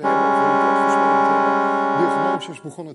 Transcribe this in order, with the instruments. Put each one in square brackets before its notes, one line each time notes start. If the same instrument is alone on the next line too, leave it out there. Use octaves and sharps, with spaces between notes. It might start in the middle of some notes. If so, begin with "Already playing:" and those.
[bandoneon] G3 G#3 C#4